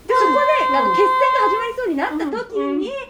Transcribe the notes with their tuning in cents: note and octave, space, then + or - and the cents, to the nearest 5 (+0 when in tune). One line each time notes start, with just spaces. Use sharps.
C5 -25